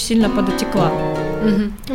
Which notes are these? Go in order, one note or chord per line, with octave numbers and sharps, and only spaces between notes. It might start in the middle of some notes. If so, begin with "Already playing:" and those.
B3 C4 F#4
D4 E4 F#4 C5
D#3 F#3
A5
A4 A#4